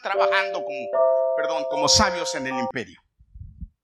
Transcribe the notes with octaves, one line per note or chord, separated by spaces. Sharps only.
G4 D5 F5
C5 E5 A#5 D6
C5 F5 A#5
C5 G5 A#5 D6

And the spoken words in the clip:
trabajando como, perdón, como sabios en el imperio.